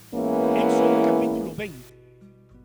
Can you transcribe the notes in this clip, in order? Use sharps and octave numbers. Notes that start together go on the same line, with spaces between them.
E3 G#3 A#3 B3 C#4 E4